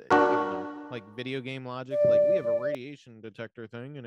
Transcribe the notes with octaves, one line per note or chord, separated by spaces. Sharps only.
D4 F#4 A#4
D5